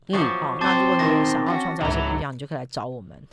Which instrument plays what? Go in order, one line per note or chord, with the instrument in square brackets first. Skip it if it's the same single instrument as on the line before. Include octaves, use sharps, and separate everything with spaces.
[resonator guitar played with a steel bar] E2 F3 F#3 [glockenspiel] C#6 D6
[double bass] C4 [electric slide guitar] C5 [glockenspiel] A5 D6 A6
[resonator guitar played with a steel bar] E2 B2 D#3 [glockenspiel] A#6
[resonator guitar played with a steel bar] C#4 F4 F#4
[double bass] C#2 G#2 [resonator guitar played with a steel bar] E3 E4 [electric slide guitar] F#3 A#5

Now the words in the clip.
嗯，好，那如果你也想要创造一些不一样，你就可以来找我们。